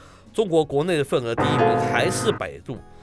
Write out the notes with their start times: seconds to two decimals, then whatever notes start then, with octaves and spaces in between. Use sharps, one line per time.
1.38 G#1 G#2 B2
1.58 G#4 A4 F5